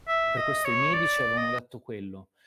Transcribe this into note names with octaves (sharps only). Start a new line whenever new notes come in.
E5
D#5
C#5
D5
D#5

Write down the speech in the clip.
Per questo i medici avevano detto quello,